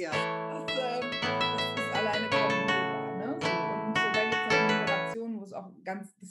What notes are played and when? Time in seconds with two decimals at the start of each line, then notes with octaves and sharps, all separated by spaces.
0.12 E3 A3 E4 C#5
0.68 E5
1.02 C#5
1.12 E5
1.22 A2 E3 B3 E4 F#5
1.41 E5
1.58 E5
1.77 C#5
1.95 B4
2.13 B4
2.31 C#3 A3 E4 C#5
2.50 A4
2.68 F#4
3.41 E3 A3 E4
3.96 F#4
4.14 A4
4.32 F#4
4.50 E3 C#4 E4 A4
4.69 B4
4.87 C#5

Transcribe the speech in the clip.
Ja. Das, ähm, das ist alleine kaum handelbar. Ne? So, und äh, da geht es dann in eine Moderation, wo es auch ganz, das